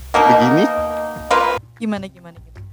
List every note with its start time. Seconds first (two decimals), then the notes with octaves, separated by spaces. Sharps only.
0.14 B2 A#3 D#4
1.31 A#3 F4 B4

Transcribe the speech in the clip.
begini. Gimana gimana gimana?